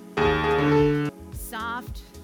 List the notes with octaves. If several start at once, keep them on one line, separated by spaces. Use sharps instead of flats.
D#2 G#4
G#4
D3
A4